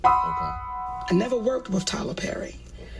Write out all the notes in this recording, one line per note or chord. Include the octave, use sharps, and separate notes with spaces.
F#5 B5 C6 D#6 E6